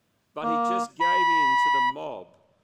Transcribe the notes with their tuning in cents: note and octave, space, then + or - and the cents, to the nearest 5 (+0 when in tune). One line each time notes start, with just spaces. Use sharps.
A#3 +5
B5 -20